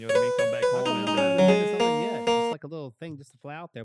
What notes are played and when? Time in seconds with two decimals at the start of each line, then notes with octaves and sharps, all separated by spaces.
0.09 C#5
0.15 B4
0.39 C#5
0.63 B4
0.86 D#4
1.07 D#4
1.18 C#4
1.39 F#3
1.48 G#3
1.80 A#3
2.27 A#3